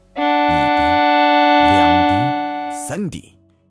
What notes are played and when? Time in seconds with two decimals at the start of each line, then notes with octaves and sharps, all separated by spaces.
0.18 D4 F#5